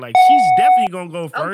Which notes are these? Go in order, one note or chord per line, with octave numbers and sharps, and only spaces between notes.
F#5